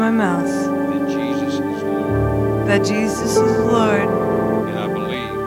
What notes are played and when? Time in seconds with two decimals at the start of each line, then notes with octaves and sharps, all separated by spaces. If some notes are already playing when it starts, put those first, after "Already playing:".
0.19 F3 A3 C#4
1.66 G#2 E3 A3 D4 G4
3.14 E2 C#3 F3 A3
4.61 F#2 C#3 F3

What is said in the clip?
my mouth that Jesus is Lord, that Jesus